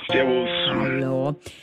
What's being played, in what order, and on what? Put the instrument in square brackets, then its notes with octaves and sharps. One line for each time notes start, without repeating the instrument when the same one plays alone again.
[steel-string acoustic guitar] F3